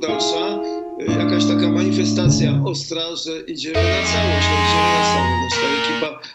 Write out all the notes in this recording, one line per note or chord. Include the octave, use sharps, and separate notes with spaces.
E4 F4 G#4
A2 D4 F4
C#3
F2 D#4 G4 A4 E5
G#3
G#3
G#5
A#5
A#2 A#4